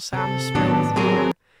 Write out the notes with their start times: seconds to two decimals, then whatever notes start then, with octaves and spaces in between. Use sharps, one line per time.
0.13 C3 A4
0.55 A2 D#3 F#3 B3 D4
0.96 F#3 C4 G#4 A#4